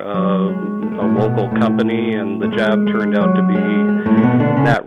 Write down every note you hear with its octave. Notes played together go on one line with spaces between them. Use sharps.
F#3
G#3
A3
G#3
A2 A3
B2 B3
A2 A3
A3
G#3
G#3
F#3
G#3
G#3
A2 A3
A3
B2 B3
D3 D4
C#3 C#4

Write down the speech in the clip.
uh, a local company, and the job turned out to be not